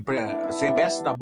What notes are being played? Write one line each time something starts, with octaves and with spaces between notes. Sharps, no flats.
E3 E4
D4
B3
E4
E3
D4
G3